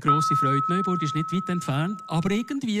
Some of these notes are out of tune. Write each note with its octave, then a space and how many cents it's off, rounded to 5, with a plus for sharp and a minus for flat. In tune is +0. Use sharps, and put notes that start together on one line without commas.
E6 -35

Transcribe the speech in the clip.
grosse Freude. Neuburg ist nicht weit entfernt, aber irgendwie